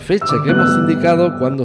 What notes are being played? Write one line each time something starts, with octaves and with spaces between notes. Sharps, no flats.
E6
D3 D6
B3 F#6
E6
G3